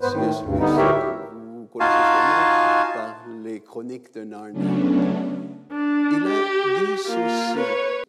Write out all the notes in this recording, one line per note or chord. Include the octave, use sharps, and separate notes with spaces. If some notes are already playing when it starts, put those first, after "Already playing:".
G#2 B3 B4 C5
A2 D#3
D2 G2
D3 G3 B3 D#4
D2 A2 G4 A#4 C#5 E5
D#4 F4 F#4 F5 G#5 A5
C#3 F#3 A3 B3 C#4 D4
D4
G4
A#3 F4
B4 C#5